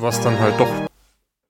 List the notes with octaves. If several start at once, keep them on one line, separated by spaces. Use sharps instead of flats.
A#2 G3 A#3 G#5
A#5
A#2 G3 A#3 A#5
G#5
D#3 G3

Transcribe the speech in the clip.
war es dann halt doch